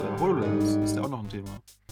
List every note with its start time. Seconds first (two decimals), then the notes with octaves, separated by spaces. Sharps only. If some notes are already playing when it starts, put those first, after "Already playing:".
Already playing: G2 D3 G3
0.42 G#2 G3 D#5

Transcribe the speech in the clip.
Äh, HoloLens ist ja auch noch ein Thema.